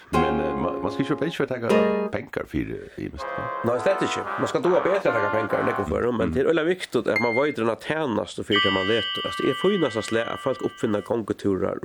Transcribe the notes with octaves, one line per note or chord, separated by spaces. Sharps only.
C#4 F4 G#4 C5 F#5 G5
G3 A3 G#4 A#4 C5 D#5
C#2 C#3 E3 C5
B3 E4 F4 A4
C#2 F#2 G3 G#3
C#2 G#2 F#3 A3 A#3
D4 F4
C3 G3 C4 C#4 F#4
C7
D6 G6 B6 C#7 F#7 G7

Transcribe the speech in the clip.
Men uh, man, man ska köpa inte för att ta pengar för i mest. Ja. Nej, slett inte. Man ska då bättre ta pengar än för dem. Men det är väl viktigt att man vet den att tjänas då för det man letar. Alltså, det är finast att slä att folk uppfinna kongeturar